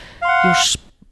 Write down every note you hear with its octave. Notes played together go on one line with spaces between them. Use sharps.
F5 F#5 C6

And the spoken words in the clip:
już